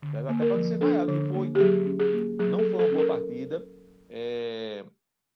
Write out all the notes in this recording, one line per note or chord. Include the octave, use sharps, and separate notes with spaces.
D3
A#3
A#4
F3
D4 A4
D3
A#3
G4
F#3 G#4
C#4
G#4
A#3
F#3 G#4
A4
F#3
A4
C#4
A#4